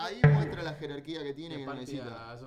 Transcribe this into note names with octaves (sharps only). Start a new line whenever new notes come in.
D3